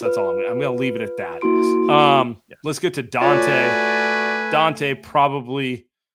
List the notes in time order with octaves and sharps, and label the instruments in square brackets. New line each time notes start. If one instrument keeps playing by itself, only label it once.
[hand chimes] F4 B4
A#3 E4 F#4 C6 D7
[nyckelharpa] A3 G#5 [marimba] F4 C#5 [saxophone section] F#4 D5 [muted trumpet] B4